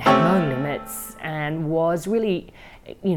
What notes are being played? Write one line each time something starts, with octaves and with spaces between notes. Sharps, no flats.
A3 C4 C#4 G4 C#5